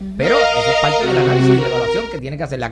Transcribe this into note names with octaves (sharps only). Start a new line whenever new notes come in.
A#4 D#5 F5 A#5
C3 F#4
A#4